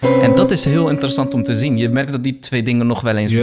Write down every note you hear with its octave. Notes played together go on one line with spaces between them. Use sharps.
C3 C4 C#4 B4 C5
C#4